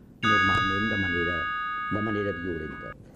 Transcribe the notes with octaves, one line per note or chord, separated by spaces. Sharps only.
D#6 F#6 G#6 C#7 F7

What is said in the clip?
normalment de manera, de manera violenta.